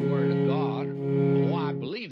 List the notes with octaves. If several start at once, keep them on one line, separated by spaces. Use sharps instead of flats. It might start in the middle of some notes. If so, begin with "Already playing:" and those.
Already playing: C#3 F3
C#3 F3